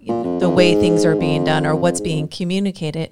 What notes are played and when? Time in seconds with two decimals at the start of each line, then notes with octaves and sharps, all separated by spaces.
0.09 A#2
0.24 F2
0.41 F2
0.57 G#2
1.19 F2
1.83 F2
1.99 G#2
2.10 F2